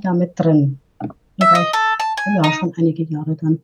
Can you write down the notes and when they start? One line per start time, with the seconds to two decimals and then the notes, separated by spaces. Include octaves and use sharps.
1.41 E5
1.55 D#5
1.73 A4
2.00 A5
2.17 G#5
2.44 D#4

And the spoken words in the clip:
da mit drin. Da war ich, ja, schon einige Jahre dann.